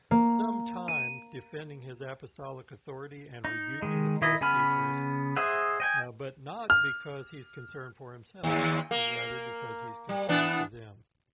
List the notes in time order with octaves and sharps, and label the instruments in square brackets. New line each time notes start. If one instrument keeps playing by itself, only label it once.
[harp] A#3
D#7
[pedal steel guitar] D#4
D#3 G#3
D#3 E4 D#5
C#3 B3 G#5 B5 F6
G#4 C5 D#5 E5 F#5
D#5 G5 G#5
[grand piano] F6
[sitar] D#2
A#3
G3
E3 B3 D4